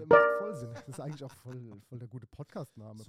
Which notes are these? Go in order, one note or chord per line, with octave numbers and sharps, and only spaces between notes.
A#4 D5